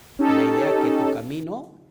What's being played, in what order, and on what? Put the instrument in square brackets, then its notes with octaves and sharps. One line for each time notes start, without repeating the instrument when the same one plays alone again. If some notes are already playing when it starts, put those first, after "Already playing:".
[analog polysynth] C#4 D#4 G4 A4